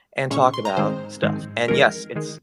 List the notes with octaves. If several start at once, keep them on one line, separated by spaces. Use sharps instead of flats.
A#2 G#3 C#4 C#6
C6
A#5
G#2 D#3 G#3 C4 C5
G#2 D#3 G#3 C4
F2 D#3 G#3 A#4
D#3 G#3